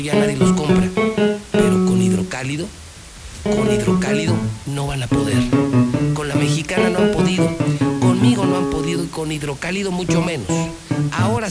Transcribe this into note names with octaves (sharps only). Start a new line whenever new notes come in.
G#3
F#3
F#3
A3
G#3
G#3
F#3
G#3
A3
G#3
F#3
G#3
A2
C#3
B2
C#3
B2
D3
D3
A3
G#3
F#3
E3
D3
C#3
B2
B2
C#3
E3
E3
D3
A2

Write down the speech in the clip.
ya nadie los compra. Pero con hidrocálido, con hidrocálido no van a poder. Con la mexicana no han podido. Conmigo no han podido y con hidrocálido mucho menos. Ahora